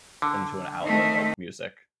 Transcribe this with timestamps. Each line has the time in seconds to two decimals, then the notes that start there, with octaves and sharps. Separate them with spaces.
0.22 D3
0.83 D#3 A3 C4